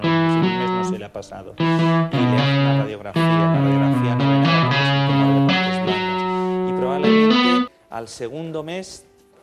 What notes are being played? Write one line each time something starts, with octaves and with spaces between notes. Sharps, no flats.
E3
F#3
E3
E3
C#3
B2
C#3
E3
C#3
B2
C#3
E3
B2
C#3
C#3
F#3
F#3
A3
B3